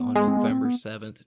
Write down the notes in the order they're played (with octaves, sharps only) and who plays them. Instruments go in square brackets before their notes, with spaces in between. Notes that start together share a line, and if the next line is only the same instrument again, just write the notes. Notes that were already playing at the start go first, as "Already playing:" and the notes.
Already playing: [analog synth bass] B3
[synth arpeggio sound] G#3
[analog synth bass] C4
B3
C4
B3